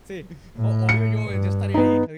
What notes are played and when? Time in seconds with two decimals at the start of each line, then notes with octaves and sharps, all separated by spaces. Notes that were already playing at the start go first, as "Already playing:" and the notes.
0.56 A2
0.89 C#7
1.30 G2
1.74 B3 D#4